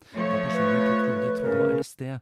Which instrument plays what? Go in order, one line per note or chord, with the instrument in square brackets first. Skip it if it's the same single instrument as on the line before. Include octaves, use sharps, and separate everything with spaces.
[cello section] F3 A3 C#5
[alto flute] B4
[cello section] C#3 [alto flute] A#4